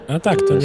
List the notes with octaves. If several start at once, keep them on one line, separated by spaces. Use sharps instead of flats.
G4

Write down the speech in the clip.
A tak, to, to też...